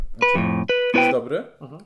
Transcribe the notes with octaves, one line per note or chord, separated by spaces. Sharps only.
B4
F2 A2
B4
B3 E4 B4 C5 G5